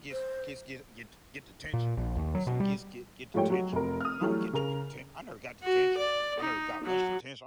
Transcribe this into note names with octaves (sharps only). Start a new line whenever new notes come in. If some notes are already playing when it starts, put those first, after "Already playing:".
C5
A#2
A#1
D#2
F#3
B2
G3
G#2 F3 G3 A3 C#5 G5
F#3 F#4
F1 A#4
D#6 F6
E3 F#3 G3 A3
C#3 A#4 F7
F#4
D5
D#4
F#3